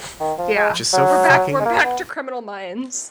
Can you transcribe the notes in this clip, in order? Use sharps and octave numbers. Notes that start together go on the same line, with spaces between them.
D#3
F3
G#3
F#3
G#3
A#3
B3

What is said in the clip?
Yeah, Which is so we're back. We're back to Criminal Minds.